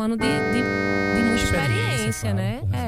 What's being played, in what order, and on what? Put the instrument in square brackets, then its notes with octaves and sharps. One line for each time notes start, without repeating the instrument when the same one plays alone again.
[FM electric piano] A#1 A3 F#5 [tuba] G2 [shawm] D#4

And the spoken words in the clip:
ano de, de, de muita Experiência, experiência, claro, né? certeza.